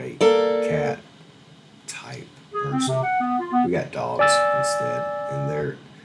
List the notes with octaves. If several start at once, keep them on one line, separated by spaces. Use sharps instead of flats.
A#3 A4 D5
G#4
C4
C3
F#5
B3
F4
B3
D5 G#5 E6 A6